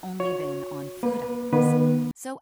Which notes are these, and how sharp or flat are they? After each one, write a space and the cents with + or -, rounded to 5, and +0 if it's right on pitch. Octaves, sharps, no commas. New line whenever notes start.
F#4 -35 C#5 +10
A#3 +40 B4 -5
D#3 -25 B3 -45 B4 +0